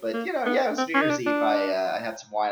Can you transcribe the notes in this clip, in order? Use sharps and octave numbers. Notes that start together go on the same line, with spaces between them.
A#3
B3
C4
C#4
D#4
D4
D4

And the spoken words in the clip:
But you know, yeah, it was New Year's Eve. I uh, I had some wine.